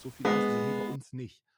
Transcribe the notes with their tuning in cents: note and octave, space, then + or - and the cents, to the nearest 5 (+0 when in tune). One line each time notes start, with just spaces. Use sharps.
G#3 +0 B3 +0